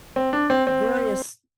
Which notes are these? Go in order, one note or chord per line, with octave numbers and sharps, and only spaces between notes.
C4
D4
C4
C4